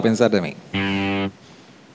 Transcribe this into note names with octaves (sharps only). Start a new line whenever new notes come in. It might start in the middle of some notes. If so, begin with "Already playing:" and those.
G2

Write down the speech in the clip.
pensar de mí.